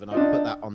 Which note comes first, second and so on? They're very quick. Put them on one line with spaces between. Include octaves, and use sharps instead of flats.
D#4 F4 D4